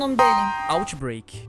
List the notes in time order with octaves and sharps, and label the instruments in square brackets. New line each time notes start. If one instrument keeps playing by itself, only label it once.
[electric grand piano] G5 A#5 C6 D#6